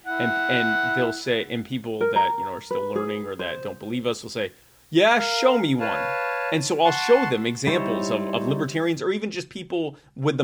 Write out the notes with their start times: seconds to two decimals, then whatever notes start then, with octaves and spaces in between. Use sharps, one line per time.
0.06 E4 F#5
2.01 A#4
2.16 A#5
2.71 B4
2.96 G#4
3.39 C5
5.18 A#4 F5
5.80 B4 C#5 F5 A5
6.85 F#5 A5 C6 C#6
7.67 G3 D#4 E4 C5 C#5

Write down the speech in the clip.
And and they'll say and people that you know are still learning or that don't believe us will say yeah show me one and so I'll show them examples of, of libertarians or even just people with the